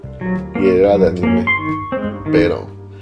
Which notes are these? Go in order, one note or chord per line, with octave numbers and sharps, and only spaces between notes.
F#3
A#3 C#4
F#3
A#3 C#4
C6
D#3 C#6
G#3 C4
D#3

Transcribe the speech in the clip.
y era de anime, pero